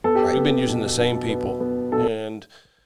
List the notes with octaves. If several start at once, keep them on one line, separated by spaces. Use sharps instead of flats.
B3 A4
G4
A4
B3
B2
B2
B3
B3
B2 A4